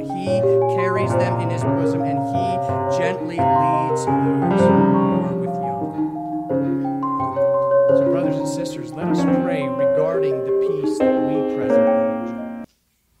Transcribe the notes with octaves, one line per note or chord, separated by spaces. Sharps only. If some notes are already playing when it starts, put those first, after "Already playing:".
Already playing: C#3 D#4 G#4 D#5
G5
A#2 C#5
G4
G#5
C6
A#2 D#5
C3
A#2 C5
A#5
C5
C3
C#3 C#5
A#4
F5
A#5
C3 F5
C#5
C3 C6
C#5
A#4
D#4
C3 F5
C6
D#5
A#4
C#3 G#5
A#4
F3 G5
G3
C3 C5
C#3
D#3 A#5
C#6
F3 C#5
G4
F5
G#5
D#3 A#4
D#4
F5
D#4
C#3 C5
F4
G5
C6
C3 G5
C#5
C6
C#5
C#3 C5
F4
D#3 G5
A#5
C5
F4
G5
F3
D#3 F4
C#4
C4 G5
C#5
C6
C#5
A#4
G4
D#5
G4
G#4
D#4
C4 D#5
D#4
G#4
D#4
C4
A#3 C#5
G5
C5
F4
D#5